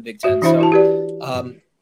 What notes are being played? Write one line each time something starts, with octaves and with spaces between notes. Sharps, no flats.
F#4 E5
E3 D4 E4 C5 E5 B5
E4 F#4 A5
G4 B4 D5